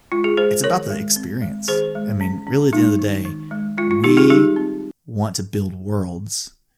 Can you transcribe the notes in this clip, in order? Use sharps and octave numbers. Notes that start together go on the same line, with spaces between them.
G#3 F4
F4 G#4
G#3 G#4 C5
D#3 A#4 C#5
G#3
C4
G#3
D#3 G#4 C5
G#3
C#4
C#4
G#3 D#4
D#3
D#3
G#3
G#3 F4
F4
D#3 D#4 G4
F4 G#4
G3 D#4 G4
C4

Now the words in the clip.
it's about the experience i mean really at the end of the day we want to build worlds